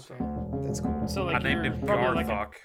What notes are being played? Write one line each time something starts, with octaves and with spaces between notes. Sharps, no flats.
D2
E1
C#3
E1
D2
E1
C#3
E1
D2
E1
C#3
E1
D2